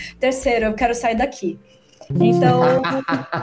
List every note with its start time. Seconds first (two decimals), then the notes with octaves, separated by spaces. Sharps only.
2.10 C#3
2.15 F3
2.20 F4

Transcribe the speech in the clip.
Terceiro, eu quero sair daqui. Então.